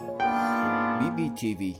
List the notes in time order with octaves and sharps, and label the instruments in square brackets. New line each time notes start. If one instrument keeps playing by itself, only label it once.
[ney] A#3 [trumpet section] B3 D4 F4 [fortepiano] G5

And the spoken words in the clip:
BBTV